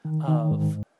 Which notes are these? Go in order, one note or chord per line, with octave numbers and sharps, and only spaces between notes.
D#3
D#3
G#2